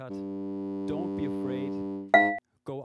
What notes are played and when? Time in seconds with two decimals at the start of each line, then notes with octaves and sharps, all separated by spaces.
0.10 G2
2.14 G#2 F5